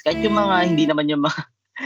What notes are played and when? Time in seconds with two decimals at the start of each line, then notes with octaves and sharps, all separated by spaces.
0.11 D2 E4
0.49 G#3 E4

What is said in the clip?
Kahit yung mga hindi naman yung mga